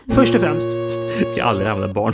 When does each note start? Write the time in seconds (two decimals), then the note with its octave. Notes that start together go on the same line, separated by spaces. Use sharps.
0.10 A#2 C#5